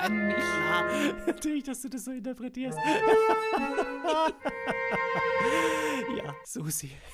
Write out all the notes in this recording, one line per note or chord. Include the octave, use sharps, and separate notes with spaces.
E2 G#3 F4 D#5
D#3
A5
A4
E6
C#4
B4
A#4 C5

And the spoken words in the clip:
an mich. Klar, natürlich, dass du das so interpretierst. ja, Susi,